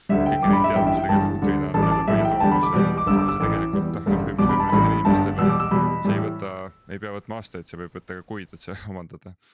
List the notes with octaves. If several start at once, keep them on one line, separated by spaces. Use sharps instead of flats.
D2 D3 G3 E5
G5
A1 G2 G3 D6
B5
E5
A1 G2 E3 G3 G5
E5
G5
G1 G2 E3 G3 A5
D2 D3 G3
A1 A2 E3 G3 A5
D6
A5
B1 A2 E3 G3 E5
G5
E2 D3 G3 A5
B5
D6
E2 B2 G3
D6
G1 G2 G3 E6
D6
E6
A1 A2 E3 D6
E2 E3 G3
A1 G2 D3 G3
E1 E2 B2 G3 D6
B5
A5
A1 A2 E3 G3 B5
G1 G2 G3 A5
E2 B2 G3 E6
D6
E6
E2 B2 G3 B5
A2 E3 G3